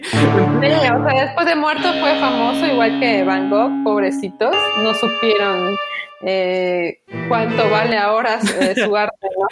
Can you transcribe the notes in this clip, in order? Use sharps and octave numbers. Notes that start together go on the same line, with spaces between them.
A2 D3
C#4 G#4 D#5
G#4 D5 F7
A#2 E3 G4
D#3 A4 B4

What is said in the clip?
o sea, después de muerto fue famoso, igual que Van Gogh, pobrecitos, no supieron eh, cuánto vale ahora eh, su arte,